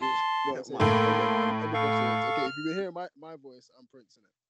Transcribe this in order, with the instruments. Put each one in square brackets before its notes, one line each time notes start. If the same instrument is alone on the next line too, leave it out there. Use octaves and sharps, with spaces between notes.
[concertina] A5 C6
[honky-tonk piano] A2 A3 [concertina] A#3 A4 C6
[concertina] A4 F5 C#6
F6